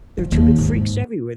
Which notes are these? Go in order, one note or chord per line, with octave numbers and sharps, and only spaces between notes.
F3
D#2
G#2